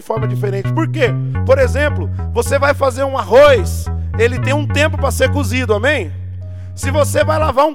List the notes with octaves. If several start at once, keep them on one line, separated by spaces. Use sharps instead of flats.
C3
B2
B2
C3
F#2
E2
F#2
E2
F#2
F#2
E2
E2
F#2
B2
A2
F#2
E2
F#2
F#2
G2
G2
E2